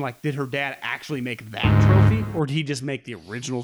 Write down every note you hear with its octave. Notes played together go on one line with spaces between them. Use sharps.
D2 G#2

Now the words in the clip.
Like, did her dad actually make that trophy, or did he just make the original